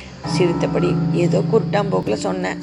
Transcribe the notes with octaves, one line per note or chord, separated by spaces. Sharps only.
C#3 E3 F#3 G#3 D4 D#4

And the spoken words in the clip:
சிரித்தபடி ஏதோ குருட்டாம்போக்கில் சொன்னேன்.